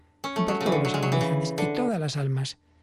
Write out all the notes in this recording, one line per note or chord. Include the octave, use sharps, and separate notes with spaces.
C#4
A3
F#3
C#3
E3
D3
F#3
G#3
F#3
E3
C#3
D3